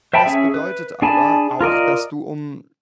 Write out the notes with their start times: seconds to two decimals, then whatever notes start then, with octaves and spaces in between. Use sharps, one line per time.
0.13 C5 E5 G5 A5 B5
0.26 C#4 G#4 E5
0.54 B4
1.02 D4 G#4 G#5 A5 B5
1.61 F4 A#4 D5 D#5